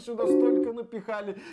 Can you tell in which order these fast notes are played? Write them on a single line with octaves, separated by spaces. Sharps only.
C5 F4 F#4 D4